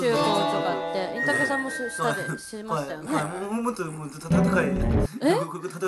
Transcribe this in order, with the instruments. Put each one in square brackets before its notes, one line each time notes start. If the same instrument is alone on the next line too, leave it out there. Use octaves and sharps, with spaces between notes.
[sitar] E3 D4 C5 [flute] C#6
[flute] E5
A#6
G6
[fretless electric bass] F3 G3 A3 B3
F#3
E1 A#2
D1 B1 G#2 D3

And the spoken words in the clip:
中高とかって。インタケさんもすしたでしましたよね、もうもっともうたた高い。え？